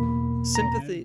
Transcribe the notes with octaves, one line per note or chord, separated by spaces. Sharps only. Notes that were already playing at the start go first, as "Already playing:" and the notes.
Already playing: E2 B2 A#3 B5
A#5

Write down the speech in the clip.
sympathy.